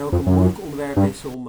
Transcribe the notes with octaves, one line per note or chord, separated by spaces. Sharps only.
F2
F#2
G2